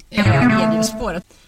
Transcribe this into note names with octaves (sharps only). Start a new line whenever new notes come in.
G#3
A2
C#3
B3
A3